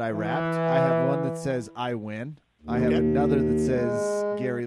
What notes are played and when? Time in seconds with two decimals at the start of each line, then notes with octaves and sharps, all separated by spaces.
0.11 E3
2.61 D#2
3.70 G#3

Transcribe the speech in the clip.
I wrapped. I have one that says I win. I have Okay. another that says Gary